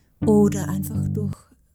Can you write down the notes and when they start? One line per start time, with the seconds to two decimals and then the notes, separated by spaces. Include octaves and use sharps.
0.22 F#2 D3 D4
0.95 G2 D3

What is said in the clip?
oder einfach durch